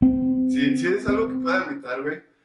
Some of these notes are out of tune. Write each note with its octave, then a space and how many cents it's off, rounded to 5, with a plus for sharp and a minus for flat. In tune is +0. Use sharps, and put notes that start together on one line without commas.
C4 -30
C4 -25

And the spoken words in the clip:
Sí, sí es algo que puede evitar, güey.